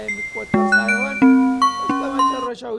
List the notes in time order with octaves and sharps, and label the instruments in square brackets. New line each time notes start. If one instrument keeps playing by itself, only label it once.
[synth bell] C7
G#3
F#6
D7
C4
C#6
C#4
C6